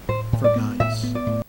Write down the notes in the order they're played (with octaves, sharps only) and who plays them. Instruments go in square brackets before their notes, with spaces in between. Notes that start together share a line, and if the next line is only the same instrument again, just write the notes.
[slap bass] A2 [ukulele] C5
[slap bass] A2
[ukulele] D5
[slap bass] B3
[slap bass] A2 [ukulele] E5
[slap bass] B3
[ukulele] D5
[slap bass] A2